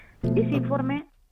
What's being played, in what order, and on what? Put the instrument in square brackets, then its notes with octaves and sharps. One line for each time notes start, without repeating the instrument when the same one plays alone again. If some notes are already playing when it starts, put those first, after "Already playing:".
[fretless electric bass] B2 F3 A3